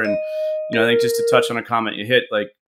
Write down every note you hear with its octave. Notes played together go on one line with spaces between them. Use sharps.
D#5
A#4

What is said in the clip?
and you know, I think just to touch on a comment you hit, like